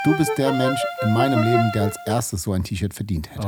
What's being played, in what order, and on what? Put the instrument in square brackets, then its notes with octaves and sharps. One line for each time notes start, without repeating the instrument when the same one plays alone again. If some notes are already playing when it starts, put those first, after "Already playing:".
Already playing: [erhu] G5
[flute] G4
A4
[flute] A#4 [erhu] F5
[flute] C5
D5
[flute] C5 [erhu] F5
[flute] F4
D#4
F4
A4
A4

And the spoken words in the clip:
du bist der Mensch in meinem Leben, der als erstes so ein T-Shirt verdient hätte.